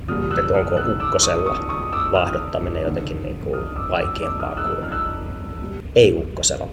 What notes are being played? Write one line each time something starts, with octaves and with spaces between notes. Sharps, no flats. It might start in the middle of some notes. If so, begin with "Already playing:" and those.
F#1 E2 B2 G3 A#3 D#6 F6
E6 F#6
D#6 F6
E6 F#6
D6 E6
C#6 D#6
C#6 D#6
C#6 D#6
D6 E6
D#6 F6
F1 D#2 D3
D#6 F6
D6 E6
D6 E6
D6 E6
D#6 F6
E6 F#6
F6
E6 F#6
B2 G3